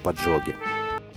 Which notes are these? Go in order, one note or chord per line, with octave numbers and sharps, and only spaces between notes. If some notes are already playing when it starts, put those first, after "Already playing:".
G4
A4